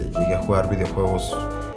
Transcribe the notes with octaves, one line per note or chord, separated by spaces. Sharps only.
E5
A5
F5
D4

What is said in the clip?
llegué a jugar videojuegos